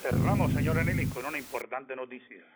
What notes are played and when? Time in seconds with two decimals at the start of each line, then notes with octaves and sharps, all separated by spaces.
0.11 G#1 E2 C3